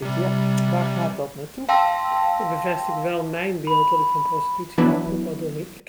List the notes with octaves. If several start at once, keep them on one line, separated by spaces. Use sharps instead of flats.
C3 G3
F5 G5 A5 C6 E6 A#6
B5
E3 F#3 B3 D4 E4 B4